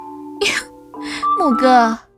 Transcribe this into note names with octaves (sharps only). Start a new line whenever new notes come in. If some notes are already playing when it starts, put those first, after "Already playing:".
Already playing: D4 F#4 A5
E4 B4
D4 A4 B5
D6
D4 B4 E6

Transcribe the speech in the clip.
：“呀，木哥，